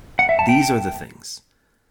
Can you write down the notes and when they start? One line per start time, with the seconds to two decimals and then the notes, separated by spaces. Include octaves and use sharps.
0.19 F#5
0.29 E5
0.39 A5
0.49 G5